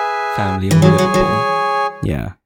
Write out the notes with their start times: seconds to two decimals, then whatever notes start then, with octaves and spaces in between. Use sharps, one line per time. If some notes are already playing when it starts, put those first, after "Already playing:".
Already playing: G#4 B4 E5 G#5
0.71 E3
0.82 F#3 G#4 C#5 G#5
0.98 F#3
1.14 F#3